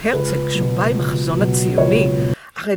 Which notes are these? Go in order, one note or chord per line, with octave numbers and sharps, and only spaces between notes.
C#2 B4
B2 F#3
C#2
B2 F#3
C#2 C#5
B2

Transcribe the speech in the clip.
הרצל, כשהוא בא עם החזון הציוני, הרי